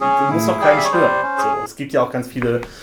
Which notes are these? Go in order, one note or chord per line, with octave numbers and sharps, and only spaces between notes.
C#4 G#4
E4
G3 G5
F5
E5
C#5
G3 C5
C#4
G#4